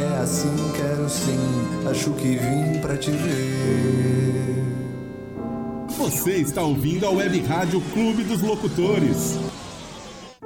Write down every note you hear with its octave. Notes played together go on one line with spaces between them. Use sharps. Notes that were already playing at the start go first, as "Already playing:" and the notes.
F2 C#3 E3
C3 D#3 G3
G2 D3 F#3 A#3
D2 C3 F3 A#3
D3 F#3 A3 C#4 F4
E2 C3 E3 G3 A#3